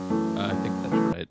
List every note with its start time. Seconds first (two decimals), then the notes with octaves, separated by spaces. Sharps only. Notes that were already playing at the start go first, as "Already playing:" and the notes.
Already playing: F#2
0.10 E3 A3
0.50 F#2
0.91 E3 A3